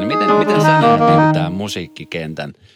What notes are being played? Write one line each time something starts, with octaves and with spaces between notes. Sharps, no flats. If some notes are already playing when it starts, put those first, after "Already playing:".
Already playing: D#4
G#4
G#3 D4
G#3
D#3
D#4
D#3 A#3
A#3
D#3
D#4